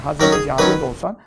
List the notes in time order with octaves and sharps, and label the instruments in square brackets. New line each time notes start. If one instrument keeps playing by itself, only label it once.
[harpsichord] D#3 F#3 C#4 A#4
G#4
D#3 F#3 C#4 B4